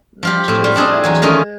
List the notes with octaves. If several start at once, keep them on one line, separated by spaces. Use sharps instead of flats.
F3 F4 G4
A2 C4
G3 F4
C4 D4 G#4 A4 D#5
E2 F#3 G#5
D#3 A3 C#4 F4 D#5